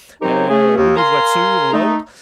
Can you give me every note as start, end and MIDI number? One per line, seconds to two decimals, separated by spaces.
0.22 0.46 54
0.22 0.46 60
0.22 0.46 63
0.22 0.46 67
0.22 0.46 70
0.22 0.46 72
0.49 0.76 57
0.49 0.76 61
0.49 0.76 68
0.76 0.95 39
0.96 1.69 70
0.96 1.69 77
0.96 1.69 80
0.96 1.69 82
0.96 1.69 84
1.73 1.98 57
1.73 1.98 63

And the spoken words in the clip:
Euh, ou des voitures ou autres.